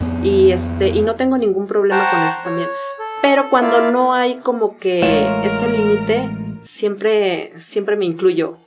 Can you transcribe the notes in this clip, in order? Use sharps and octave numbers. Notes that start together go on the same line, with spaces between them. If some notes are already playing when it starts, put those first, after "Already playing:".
F2 B3
C5 F#5 G5 A5 A#5 C#6
C#5
A4
A#3 E4 F4 D5 E5 F5
A1 G#3 A3 F4 A#4 C#5 E7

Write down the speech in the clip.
Y este, y no tengo ningún problema con eso también. Pero cuando no hay como que ese límite, siempre, siempre me incluyo.